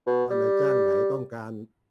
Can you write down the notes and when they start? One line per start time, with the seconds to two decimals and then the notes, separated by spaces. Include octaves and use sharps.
0.07 B2
0.30 G3